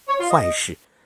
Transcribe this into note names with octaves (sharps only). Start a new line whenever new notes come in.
C#5
F4
D#5